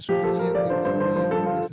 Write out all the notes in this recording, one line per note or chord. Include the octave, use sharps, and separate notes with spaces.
F3 G4
F3 A4
F3 A#4
F3 D5
D3 C5
G2 C5
G2 C5
F3 C5
G2 A4
F4